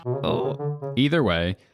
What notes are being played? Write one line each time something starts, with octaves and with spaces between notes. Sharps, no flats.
B2
C#3
B2
C#3
D3
C#3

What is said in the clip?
Oh. Either way,